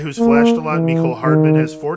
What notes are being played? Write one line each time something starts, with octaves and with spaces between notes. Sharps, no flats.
A#3
E3
D#3